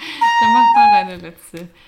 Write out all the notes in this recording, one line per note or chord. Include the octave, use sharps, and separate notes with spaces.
A#5
G#5